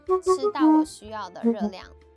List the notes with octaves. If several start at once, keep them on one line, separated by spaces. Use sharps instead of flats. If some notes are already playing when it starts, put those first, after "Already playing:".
F#4
F#4
G#4
D#4
A#3
G#3